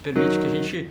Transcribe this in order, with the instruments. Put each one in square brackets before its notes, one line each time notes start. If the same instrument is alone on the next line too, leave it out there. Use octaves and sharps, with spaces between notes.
[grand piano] D#3 F#3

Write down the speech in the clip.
permite que a gente